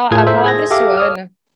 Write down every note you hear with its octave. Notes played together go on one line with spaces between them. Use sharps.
A2 F4 G#4 A#4 D#6 G#6
A4 C5 E5
G#4 G#6 A#6
G4 A4 E5 F5 D6
C#5 D#6 F6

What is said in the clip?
a palavra é sua, Ana.